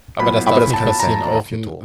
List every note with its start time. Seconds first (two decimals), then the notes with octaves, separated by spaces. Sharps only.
0.20 C2 A#2 F#3 B3 E4 B5
0.47 B5
0.74 A5
1.00 A#5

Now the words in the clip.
Aber das aber darf das nicht passieren, sein, auch Tore.